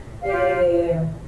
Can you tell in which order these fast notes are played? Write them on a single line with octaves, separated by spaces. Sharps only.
F5 G4 F4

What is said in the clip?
eh,